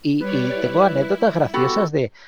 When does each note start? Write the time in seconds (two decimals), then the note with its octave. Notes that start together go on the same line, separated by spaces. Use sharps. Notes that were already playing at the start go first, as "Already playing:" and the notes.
0.20 G3 B4 C#5 D5
0.54 E4
1.54 B3 F#4 G4 A4